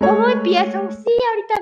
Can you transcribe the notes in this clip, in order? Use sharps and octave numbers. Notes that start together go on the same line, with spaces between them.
G#3 A3 C#5